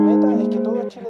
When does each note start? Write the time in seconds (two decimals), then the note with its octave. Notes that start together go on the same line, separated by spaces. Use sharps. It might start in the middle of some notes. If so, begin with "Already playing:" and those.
Already playing: G#3 D#4
0.10 C5
0.34 A#3
0.57 C5